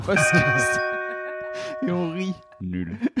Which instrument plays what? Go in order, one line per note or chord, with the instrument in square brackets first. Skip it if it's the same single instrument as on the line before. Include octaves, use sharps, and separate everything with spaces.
[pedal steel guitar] F#4 D#5 G5